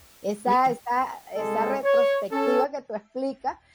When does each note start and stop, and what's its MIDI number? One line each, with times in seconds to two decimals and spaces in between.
1.36 1.75 36
1.36 1.75 56
1.36 1.75 69
1.84 2.18 73
2.31 2.62 61
2.31 2.62 69